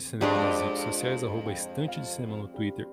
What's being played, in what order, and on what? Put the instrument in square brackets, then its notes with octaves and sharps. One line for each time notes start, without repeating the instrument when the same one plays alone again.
[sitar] F2 [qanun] G#3 D4 G4